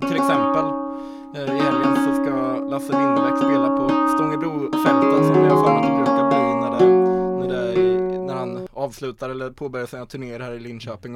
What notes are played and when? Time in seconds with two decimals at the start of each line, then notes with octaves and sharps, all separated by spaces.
0.02 C#4
0.18 C#4
0.34 D#4
1.47 C#4
1.60 D#4
1.71 C#4
1.83 C#4
1.95 C#4
2.92 C#4
3.16 D#4
3.41 C#4
3.89 D#4
4.73 D#4
4.86 C#4
5.02 G#3
5.17 D#3
5.34 F#3
5.50 G#3
5.66 A#3
5.83 C#4
6.06 C#4
6.31 A#3
6.79 F#3
7.76 F#3